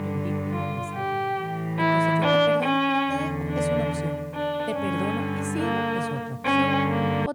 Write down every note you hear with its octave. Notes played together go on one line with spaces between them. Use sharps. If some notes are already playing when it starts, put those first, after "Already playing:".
Already playing: G2 D3
F4
G4
A2 E3
E4
D4
C#4
E2 D3
D4
D4
G2 D3 C#4
A#3
G2 D3 C#4
A#3